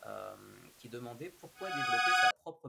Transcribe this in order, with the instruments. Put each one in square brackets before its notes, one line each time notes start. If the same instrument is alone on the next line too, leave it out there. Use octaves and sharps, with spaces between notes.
[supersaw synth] F#5 D#6 F#6 G#6 D#7